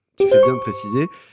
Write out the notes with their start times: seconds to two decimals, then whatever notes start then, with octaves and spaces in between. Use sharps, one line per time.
0.20 G4
0.32 C5
0.43 C#6